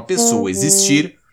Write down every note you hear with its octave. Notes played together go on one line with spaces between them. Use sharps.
A#3
G3